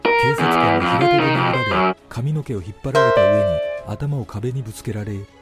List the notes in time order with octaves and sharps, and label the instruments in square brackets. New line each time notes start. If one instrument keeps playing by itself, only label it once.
[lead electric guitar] A#4
E2
F2
F4
D#3
F2
C5
F#2
[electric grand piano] A#4 [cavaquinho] C5 E5
[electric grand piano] D5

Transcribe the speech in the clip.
警察官に平手で殴られ髪の毛を引っ張られた上に頭を壁にぶつけられ